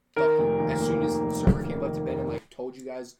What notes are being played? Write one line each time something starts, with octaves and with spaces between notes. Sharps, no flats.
D#3 A#4
F1
D#2
A#3
D#3
F1
D#2
A#3
D#3
F1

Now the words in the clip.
fucking as soon as the server came up to Ben and like told you guys